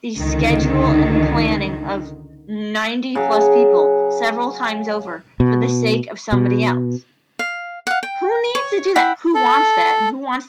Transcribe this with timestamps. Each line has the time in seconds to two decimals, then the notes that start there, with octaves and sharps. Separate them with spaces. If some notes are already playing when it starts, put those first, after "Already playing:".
0.17 C#2 D3 D#3
3.15 C#3 F#3
5.40 B2
6.32 B2
7.39 F5
7.87 F5 F#5
8.03 G5
8.55 C#5
8.96 E4 F#5 G5
9.34 A4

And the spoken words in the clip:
the schedule and planning of 90 plus people several times over for the sake of somebody else. Who needs to do that? Who wants that? And who wants